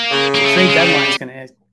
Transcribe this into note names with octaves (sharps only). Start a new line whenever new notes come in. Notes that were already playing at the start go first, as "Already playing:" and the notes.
Already playing: A#3
C#3
A#3
A3
G#3
G#3
G3